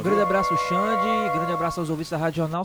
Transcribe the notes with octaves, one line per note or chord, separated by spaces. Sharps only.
B4 D5 D#5 F5 C6 C#6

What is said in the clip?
Grande viu? abraço, Xande. Grande abraço aos ouvintes da Rádio Jornal.